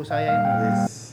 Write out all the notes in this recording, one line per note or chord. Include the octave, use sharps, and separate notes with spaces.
A#2 F5
G3 A#3 F5
A#2 G5
G3 A#3